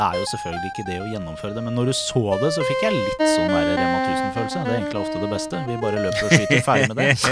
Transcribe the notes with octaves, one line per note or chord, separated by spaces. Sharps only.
C5
G#5
F5
G5
G#5
G5
F5
D#5
D5
C5
D#4
D4
C4
C4
C4
B3
D4
D#4
C4
F4
G#4
D#5